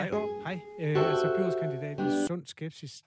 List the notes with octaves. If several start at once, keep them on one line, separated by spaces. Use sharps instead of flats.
G#4
F#4 G4 A4 C5 E5
G3 B3 D4